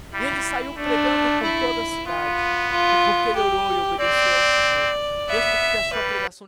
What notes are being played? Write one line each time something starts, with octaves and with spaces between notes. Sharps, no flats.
G3 E4
A3 D4
E4
B3 F4
F4
G4
C4 D5
B3 E5
G3 B4